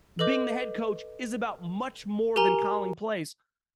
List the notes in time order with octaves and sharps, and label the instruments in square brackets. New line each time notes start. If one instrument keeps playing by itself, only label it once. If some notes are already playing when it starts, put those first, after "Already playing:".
[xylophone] A4 B4 D#5 D6 G6
G4 A#4 G#5 A#5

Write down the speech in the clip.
being the head coach is about much more than calling plays